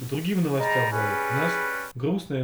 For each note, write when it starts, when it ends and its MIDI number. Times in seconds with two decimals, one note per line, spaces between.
0.60 0.92 55
0.60 0.86 56
0.60 0.92 82
0.92 1.88 55
0.92 1.88 61
0.92 1.70 68
0.92 1.88 71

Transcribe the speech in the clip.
другим новостям, Володь. У нас грустное